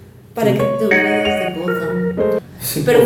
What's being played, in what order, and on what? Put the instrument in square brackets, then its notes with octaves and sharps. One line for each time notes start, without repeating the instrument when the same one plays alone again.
[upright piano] C#5
[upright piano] D#4 [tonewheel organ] C#5 D#5 F#5
[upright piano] F7
[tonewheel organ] A#4
[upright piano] G#3 A3 C5